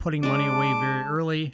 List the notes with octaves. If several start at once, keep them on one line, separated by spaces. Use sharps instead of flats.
G#3 D4 D6
A5